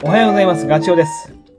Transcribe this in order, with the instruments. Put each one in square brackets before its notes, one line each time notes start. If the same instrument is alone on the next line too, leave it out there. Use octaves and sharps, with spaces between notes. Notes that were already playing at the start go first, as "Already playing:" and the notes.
[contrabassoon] A2 [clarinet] G#4 [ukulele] F#5
[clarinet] D5
A#5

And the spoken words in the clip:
おはようございます。ガチョウです。